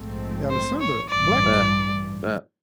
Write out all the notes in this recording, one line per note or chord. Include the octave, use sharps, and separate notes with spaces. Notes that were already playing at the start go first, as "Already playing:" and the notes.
Already playing: A#1 G#2 F3 A3 C4
C5
C#5
A1 G2 E3 D5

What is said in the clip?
É a Alessandra? Black? É. É.